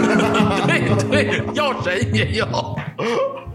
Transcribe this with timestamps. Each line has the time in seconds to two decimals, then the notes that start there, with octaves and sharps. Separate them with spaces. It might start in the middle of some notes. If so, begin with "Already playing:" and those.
Already playing: A3 C#4 F4 G#4
0.15 F3 G#3
0.40 F3 G#3
0.64 C#3 F3
0.82 B2
0.89 A2 C#3
1.14 G#2
2.13 A2
2.50 B2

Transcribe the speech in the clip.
对对，药神也有。